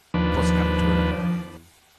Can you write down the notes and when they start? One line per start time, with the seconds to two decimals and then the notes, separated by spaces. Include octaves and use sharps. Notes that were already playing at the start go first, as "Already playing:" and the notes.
0.14 D#2 F3 D4 B4